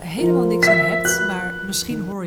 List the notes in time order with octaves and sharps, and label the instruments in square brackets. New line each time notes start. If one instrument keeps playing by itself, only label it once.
[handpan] F3 F4 A#4
[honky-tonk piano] E5 B6
[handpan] F#4 B4 [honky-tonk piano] F#6
[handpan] D#3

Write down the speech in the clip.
helemaal niks aan hebt, maar misschien hoor